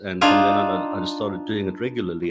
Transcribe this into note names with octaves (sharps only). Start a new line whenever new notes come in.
D4 D#4 F4 F5 G#5